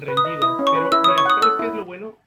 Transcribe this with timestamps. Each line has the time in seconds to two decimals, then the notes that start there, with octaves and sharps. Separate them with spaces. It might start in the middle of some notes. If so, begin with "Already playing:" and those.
0.08 B4
0.17 D#6
0.25 D#5
0.42 E4 D#6
0.59 C#4
0.67 C#6
0.75 B4
0.92 E4 E6
1.04 D#6
1.09 C#5
1.18 C#6
1.26 F#5 D#6
1.42 A4 E6
1.59 E4